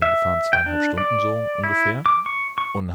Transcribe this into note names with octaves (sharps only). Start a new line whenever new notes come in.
E5
G5
D4
D5
E4
D6
C#6
C#6